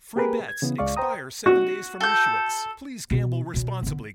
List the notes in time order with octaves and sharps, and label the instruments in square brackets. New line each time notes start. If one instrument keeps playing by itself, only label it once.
[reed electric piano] A#3 G4 G#4 A#4 B4
G#6
C#3 E3 B3
C#2 G#3 D5 F5 C#6
C5 G5 A#5 D#6
[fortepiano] F#4
[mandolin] A4 G6
[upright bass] B2 B3
B2 C#4
D3 B3